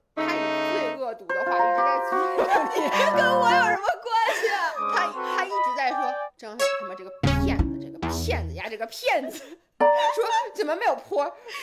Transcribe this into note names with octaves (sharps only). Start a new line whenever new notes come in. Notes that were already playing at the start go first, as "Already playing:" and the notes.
C#3 A3 D#4
C5
F4
A#5
G4
F#4
A4
B5
G3
A#2
F4
G#3 C#4 D4 C5 D6 D#6
C4 F#4 A4 B4 C6 C#6
D#5 B5
D5 G5 G#5
C#5 E6
D#1 C#3 C4 C#4
D#4 E4
E2
D5 A#5